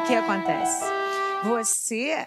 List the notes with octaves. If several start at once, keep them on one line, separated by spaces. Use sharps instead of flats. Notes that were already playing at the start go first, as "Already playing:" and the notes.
Already playing: E4 A5
F#5
F#5
G5
F#5
G4 E5